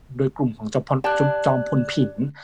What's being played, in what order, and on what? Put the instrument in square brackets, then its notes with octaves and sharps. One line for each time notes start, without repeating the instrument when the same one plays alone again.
[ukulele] G4 G5 A5 [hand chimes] D5 F#6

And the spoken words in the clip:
โดยกลุ่มของจอมพลจอมพลผิน